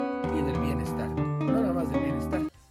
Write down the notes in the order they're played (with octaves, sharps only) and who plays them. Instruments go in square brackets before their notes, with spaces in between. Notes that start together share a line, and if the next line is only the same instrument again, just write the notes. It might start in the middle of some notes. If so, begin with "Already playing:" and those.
Already playing: [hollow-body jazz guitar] B3 C#4
D#2
D#2
D#2
D3
D#4
D#2 C4 D4
D#2
C#4 D#4
D#2
D#4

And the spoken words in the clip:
y del bienestar. No nada más del bienestar,